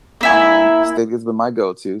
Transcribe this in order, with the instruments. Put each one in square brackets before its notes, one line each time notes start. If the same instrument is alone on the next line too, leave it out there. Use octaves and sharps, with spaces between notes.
[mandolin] A#3 E4 G#5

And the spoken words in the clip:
Um, Stadia's been my go-to.